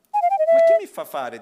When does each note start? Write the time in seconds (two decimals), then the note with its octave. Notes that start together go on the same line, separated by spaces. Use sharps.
0.14 G#5
0.22 F5
0.30 G5
0.38 D#5
0.47 E5